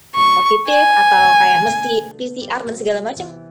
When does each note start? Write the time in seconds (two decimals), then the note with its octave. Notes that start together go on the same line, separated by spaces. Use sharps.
0.15 C#6
0.69 G#5